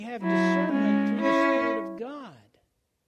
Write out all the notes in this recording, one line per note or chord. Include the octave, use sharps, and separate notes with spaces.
F#3 E4
G#3 C#4
C#4 E4